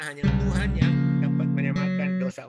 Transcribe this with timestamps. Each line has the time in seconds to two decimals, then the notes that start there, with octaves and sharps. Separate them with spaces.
0.23 B1 C#3 G3
0.81 C#3 F3 A#3
1.76 F#3